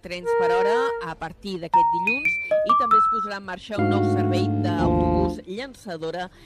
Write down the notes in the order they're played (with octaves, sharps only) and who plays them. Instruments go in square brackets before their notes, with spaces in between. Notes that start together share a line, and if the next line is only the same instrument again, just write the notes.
[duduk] A#4
[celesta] A#5
D#7
D7
D#5
D6
E6
[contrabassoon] D2 [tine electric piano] G#2 F5 [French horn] F#4
[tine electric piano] G#1 D#2 [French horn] F3